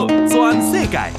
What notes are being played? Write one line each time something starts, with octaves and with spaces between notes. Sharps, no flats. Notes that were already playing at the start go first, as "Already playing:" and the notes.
Already playing: A2
D#4
D#4
A2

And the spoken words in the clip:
好，全世界，